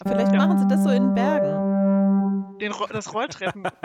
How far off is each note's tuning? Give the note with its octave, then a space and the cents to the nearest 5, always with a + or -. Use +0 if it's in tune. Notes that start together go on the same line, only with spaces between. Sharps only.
G3 +0